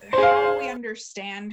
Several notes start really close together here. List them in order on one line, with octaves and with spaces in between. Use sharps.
C5 G#4 F5